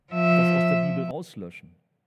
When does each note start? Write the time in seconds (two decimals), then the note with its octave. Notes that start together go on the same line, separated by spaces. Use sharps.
0.12 F3 E5